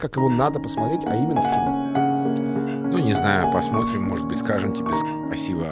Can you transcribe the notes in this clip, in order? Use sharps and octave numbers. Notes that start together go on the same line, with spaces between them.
D#3 A#5
C#4
D#3 G#5
A#3 F#5
C#3 G#5
F#5
G#5
C#4
C#3 F#5
A#3
C#3
C#4
C#3 F#5
A#3 G#5
A#2 C#6
C#4
A#2
A#3
C#6
D#3 A#5
C#4